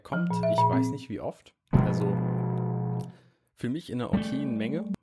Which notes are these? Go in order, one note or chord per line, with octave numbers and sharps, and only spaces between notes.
F3
A#2
E5
A#2
C4
B2 F3 G#3 B3
G3 A3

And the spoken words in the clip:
kommt, ich weiß nicht wie oft, also für mich in einer okayen Menge